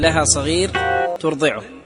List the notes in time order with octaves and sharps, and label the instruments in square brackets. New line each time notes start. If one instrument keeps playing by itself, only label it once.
[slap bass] E2 A2
[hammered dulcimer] D#3 F3 [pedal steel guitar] F#4 G4 F#5